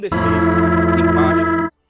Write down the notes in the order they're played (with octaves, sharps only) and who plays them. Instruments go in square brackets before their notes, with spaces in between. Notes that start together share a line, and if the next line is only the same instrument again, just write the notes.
[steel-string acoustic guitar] F2 A2 E3 [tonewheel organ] E4